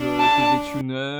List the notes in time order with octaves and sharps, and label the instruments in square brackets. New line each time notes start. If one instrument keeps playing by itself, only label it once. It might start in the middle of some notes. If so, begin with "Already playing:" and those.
Already playing: [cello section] D4
[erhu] A5